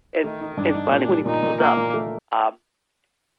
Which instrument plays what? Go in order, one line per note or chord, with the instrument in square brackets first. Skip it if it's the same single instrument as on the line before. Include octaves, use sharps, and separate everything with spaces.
[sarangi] D#3 [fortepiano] A3
[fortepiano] D#4
[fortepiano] G2 [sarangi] D4
[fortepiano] D#4
A#2
G3
[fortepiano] A#2 [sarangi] D#4
[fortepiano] A#2
[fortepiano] A#2 [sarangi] A#3
[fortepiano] A#2
A3